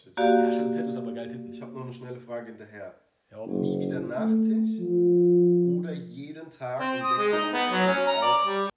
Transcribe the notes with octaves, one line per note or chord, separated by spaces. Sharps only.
A#3 F#4 G4 D5 F5
F#1
A3
F3
C4
D#6
G#3
D#4
B3
F#3
C#4
A#5
D5
G3